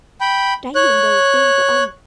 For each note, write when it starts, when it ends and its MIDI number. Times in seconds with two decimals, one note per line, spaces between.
0.21 0.54 79
0.21 0.54 83
0.75 1.84 73
0.75 1.84 90